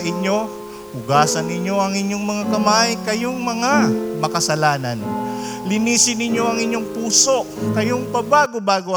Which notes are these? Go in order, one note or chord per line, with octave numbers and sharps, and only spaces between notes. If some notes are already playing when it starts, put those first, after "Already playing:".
Already playing: F3 G#3 C4
A#3 D#4 G#4 B4
F#3 A3 C4
A3 C4 F4 A4
B2 G#3 C4
D#3 G#3 C4 D#4 G4
A2 E3 G#3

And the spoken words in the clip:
inyo Hugasan ninyo ang inyong mga kamay, kayong mga makasalanan. Linisin ninyo ang inyong puso, kayong pabago-bago